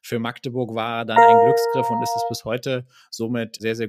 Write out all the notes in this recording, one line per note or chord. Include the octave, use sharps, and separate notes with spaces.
A#4 F5 A#5